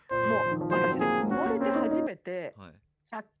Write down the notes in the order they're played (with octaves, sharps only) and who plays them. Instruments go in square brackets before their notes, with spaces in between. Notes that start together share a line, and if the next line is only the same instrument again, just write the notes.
[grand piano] A#2 [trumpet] C5
[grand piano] F3
D#3
F3
[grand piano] F#3 [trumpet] C5
[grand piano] C4
[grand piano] A#3 [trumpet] G#4
[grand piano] C#4 [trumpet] F#4
[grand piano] A#3
[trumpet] C4 [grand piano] C#4
[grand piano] D#4
D#4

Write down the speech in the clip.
あもうあ私ね生まれて初めてはい。